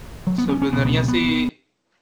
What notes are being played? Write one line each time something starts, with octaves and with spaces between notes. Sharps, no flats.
F#3
B3
C#4
C#4
C#2 B2 B3
B3
B3
B3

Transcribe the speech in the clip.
sebenarnya sih